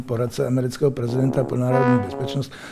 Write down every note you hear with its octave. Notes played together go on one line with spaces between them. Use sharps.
C#2
B3
C#3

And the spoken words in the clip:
poradce amerického prezidenta pro národní bezpečnost,